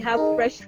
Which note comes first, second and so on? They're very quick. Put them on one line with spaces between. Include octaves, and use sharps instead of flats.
A#4 D#4 G#4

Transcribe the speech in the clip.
have fresh